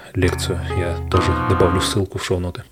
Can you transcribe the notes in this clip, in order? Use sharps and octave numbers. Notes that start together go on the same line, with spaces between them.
E2 C3
G#4
B2 F3 D#4 D#6
D2 C#4